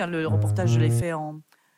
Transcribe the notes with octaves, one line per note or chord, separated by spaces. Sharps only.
G#2
A#2